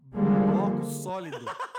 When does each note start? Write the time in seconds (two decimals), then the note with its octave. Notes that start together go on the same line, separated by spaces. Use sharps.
0.14 D3 F3 G3 G#3 A#3